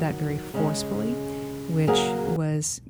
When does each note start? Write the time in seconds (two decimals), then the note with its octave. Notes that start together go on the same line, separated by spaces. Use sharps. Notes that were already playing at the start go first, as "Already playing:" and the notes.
Already playing: D#3 F#3
0.54 C#3 G#3 C#4
1.87 C#3 F#3 A#3 C#4 G#4